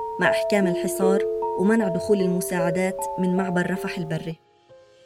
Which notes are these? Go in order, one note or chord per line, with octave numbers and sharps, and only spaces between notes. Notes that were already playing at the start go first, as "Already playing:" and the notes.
Already playing: A4 A#5
E5
F4
A4
A#5
E5
G4
C#5
A5
F5
G4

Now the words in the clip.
مع إحكام الحصار ومنع دخول المساعدات من معبر رفح البري.